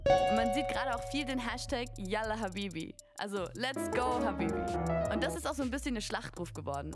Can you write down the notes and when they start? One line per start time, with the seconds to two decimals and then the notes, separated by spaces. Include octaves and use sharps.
0.06 C#5 F#5
3.76 E4
3.92 A4
4.06 D#4
4.18 C#4
4.39 F#2
4.53 F4
4.74 E2
4.90 E5
5.01 D#5
5.15 E3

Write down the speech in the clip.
Und man sieht gerade auch viel den Hashtag Yalla Habibi, also Let's Go Habibi. Und das ist auch so ein bisschen eine Schlachtruf geworden.